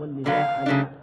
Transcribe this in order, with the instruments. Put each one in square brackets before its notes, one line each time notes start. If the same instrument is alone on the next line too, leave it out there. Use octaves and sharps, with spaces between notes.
[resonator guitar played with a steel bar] D3 F#3 B3 [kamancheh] F5
[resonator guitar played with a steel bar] C#3 F#3 A3 D4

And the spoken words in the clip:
والنزاع على